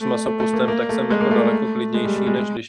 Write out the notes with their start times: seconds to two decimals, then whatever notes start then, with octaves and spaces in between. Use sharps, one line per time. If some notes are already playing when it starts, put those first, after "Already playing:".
Already playing: A3
0.26 A3
0.40 A3
0.54 A#3
0.68 A#3
0.89 A3
1.10 G#3
1.21 A#3
1.31 A3
1.94 G#3
2.05 G3
2.16 G3
2.27 G#3
2.37 G#3